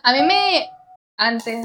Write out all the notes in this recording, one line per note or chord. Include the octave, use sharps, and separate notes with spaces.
F#5